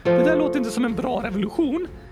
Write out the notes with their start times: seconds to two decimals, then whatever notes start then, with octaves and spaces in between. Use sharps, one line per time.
0.05 F3 A3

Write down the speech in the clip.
Det där låter inte som en bra revolution.